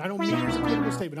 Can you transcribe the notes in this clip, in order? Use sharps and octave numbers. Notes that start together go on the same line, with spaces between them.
E4
B2 D#4
C2 E4
B2 D4
B2 C#4